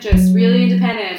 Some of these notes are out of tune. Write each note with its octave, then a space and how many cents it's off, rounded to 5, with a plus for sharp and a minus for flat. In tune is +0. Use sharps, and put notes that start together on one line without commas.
F#3 -5